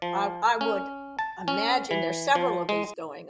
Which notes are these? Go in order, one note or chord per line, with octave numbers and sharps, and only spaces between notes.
F3
C#4
A5
C#4
E3
F3
G#3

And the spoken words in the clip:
I, I would imagine there's several of these going